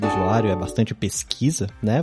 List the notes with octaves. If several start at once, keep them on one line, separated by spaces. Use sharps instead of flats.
D4 F#4 G#4 A4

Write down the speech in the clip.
do usuário, é bastante pesquisa, né?